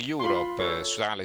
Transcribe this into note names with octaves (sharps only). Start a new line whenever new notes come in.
C6
F4 B5
A4 C#5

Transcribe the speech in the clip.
Europe, sale